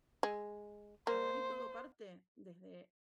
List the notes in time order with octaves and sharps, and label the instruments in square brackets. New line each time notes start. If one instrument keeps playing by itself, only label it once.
[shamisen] G#3
[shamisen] A#3 [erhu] C5